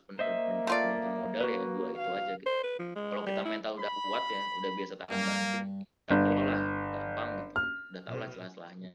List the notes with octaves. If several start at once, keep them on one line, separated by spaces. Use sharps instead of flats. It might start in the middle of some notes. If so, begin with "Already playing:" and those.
A#3 C5 D#5 E5
A3 F4 D5
F#4 B4
F5
C5
B4
F3
G#3
G3
E4
B5
G2 A#3
G1
F6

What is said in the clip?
bener-bener punya modal ya dua itu aja gitu. Kalau kita mental udah kuat ya, udah biasa tahan banting, ya kalau lah gampang gitu. Udah tau lah hmm. celah-celahnya